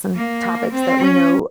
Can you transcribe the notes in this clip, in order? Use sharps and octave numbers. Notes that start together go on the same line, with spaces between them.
A#3
C4
C#4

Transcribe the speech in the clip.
some topics that we know